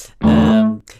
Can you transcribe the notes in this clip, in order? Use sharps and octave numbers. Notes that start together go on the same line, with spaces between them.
E2 D3 A3